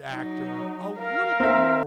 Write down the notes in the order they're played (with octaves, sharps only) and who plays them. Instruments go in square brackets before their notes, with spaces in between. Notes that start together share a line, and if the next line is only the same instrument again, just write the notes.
[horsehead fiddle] F#3 D#4
A#4 F5
[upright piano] C4 E5